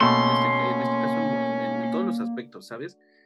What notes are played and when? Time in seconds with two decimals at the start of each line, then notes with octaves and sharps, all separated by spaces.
0.01 B2 A3 A#3 C#4 C6